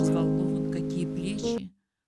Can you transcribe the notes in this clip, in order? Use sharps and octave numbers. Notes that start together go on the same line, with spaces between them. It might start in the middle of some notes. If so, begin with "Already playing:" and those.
Already playing: D#3 G#3 C4
A#3